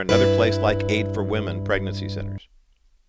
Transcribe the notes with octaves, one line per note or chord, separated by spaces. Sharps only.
G2 E4 B4